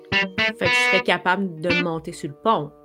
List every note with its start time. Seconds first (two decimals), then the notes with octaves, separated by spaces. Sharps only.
0.12 G3
0.39 A3
0.66 B3
1.71 D4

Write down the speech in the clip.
Fait que je serais capable de monter sur le pont.